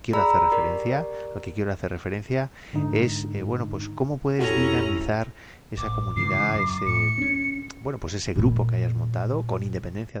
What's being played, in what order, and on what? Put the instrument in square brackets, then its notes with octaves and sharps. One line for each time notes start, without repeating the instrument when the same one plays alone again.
[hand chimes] G#4 D5 A#5 B5 E6
G4 A#4 D5
[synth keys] G#2 D3 D#4
[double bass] F1 E4 [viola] C#4 A#5 [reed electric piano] F#4 G4 A4
[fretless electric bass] A1 [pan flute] D6
[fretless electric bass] G#2 C#3 E3 [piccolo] C7
[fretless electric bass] F#2
[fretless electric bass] A2 [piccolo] C#7
[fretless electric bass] C4 C#4
[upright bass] A#2 G3